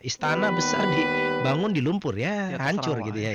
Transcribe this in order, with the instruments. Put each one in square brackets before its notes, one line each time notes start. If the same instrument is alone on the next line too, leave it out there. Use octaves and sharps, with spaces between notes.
[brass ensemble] D#2 G3 B3 B4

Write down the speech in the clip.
Istana besar dibangun di lumpur ya, atas hancur gitu ya.